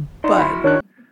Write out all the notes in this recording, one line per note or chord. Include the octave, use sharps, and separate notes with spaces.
D#4 D5 C6
E4 F#4 B5 C6
D#3 D4 C#5 F#6